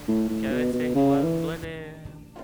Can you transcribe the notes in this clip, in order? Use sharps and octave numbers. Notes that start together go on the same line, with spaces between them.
A2
A2
B2
B2
C#3
E3